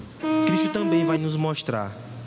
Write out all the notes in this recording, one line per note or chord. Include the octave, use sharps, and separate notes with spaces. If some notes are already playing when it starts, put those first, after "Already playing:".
D#4
E4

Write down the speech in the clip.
Cristo também vai nos mostrar